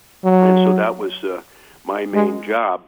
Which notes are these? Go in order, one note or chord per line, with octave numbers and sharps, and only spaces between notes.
F#3
G#3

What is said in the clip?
And so that was uh, my main job.